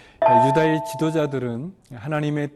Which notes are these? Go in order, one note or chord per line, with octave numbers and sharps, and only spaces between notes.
E5 A5